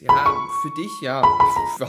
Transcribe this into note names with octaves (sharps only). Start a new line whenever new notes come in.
B5
C#6
B5
B5
A#5